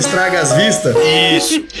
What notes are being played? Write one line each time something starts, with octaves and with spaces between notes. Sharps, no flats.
F#3 C#4
D#5
F#2 F#4 A#4